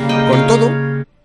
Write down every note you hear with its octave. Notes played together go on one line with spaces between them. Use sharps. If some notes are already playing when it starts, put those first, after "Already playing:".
Already playing: C#3 G3 A#3 F5 A#5
D#5 G5
C#5 F5